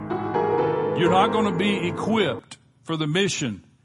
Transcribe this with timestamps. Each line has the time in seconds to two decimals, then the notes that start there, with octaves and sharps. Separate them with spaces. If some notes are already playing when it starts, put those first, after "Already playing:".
Already playing: A1 G#2 D#3
0.10 A1 E4 F#4
0.34 G3 G#4 A#4
0.52 A#4
0.58 D#3 A4 B4
0.82 G#2
1.06 G#1 A#4 C5
1.30 A3
1.54 E3
1.77 G2
2.01 G#1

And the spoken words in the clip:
You're not going to be equipped for the mission